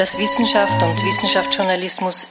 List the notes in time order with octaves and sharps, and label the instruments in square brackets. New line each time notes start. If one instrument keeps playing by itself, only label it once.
[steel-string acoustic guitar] C#4 [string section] B5
[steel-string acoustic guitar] C#4
[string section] A#5
[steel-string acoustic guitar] A2
[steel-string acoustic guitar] G#3 [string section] B5
[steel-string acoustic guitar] C#4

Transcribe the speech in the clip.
dass Wissenschaft und Wissenschaftsjournalismus